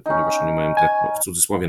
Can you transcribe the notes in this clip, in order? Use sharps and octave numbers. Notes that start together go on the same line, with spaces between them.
C#4 D#4
G#5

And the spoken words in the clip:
ponieważ oni mają te, no, w cudzysłowie,